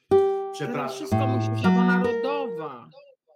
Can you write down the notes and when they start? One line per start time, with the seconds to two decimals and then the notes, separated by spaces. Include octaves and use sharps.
0.11 G4
1.11 A2
1.64 F#3
2.04 A#4